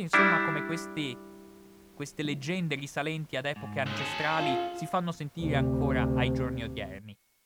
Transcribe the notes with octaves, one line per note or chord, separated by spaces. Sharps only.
G3 D4 E4
G#2
D#2 G#3
C#4 G#4 A5
F4 F5
D2 C3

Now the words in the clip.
insomma come queste, queste leggende risalenti ad epoche ancestrali si fanno sentire ancora ai giorni odierni.